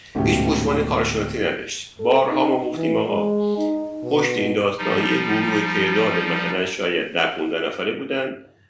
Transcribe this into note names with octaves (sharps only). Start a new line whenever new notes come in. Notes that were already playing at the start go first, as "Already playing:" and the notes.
D1 G#2 B2 A3 C#4 G4
A4
D#4
E3
G#3
D#4
B2
F3 G3 D#4